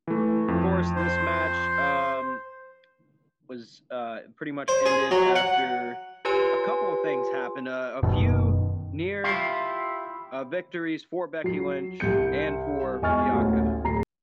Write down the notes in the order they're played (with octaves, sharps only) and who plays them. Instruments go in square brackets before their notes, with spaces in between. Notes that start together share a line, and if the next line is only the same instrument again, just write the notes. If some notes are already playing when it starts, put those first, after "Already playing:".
[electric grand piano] E3 A3
F2
[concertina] C5
[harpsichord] C5
G#4
F#3
F#5
[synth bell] F4 G4 B4 C#5 G#5 C6
[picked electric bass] F#1 F#2 B2 D#3
[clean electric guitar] E4 F4 G4 F5
[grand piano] F#3 C7
C2 G2 G6 C#7
E1 D#5 G#5 C#6 F6 A6
A1 D2
D1 A#5 C7